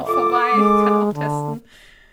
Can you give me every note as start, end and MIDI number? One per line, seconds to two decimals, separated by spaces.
0.07 0.38 65
0.07 1.01 69
0.07 1.01 86
0.52 1.13 56
1.14 1.53 50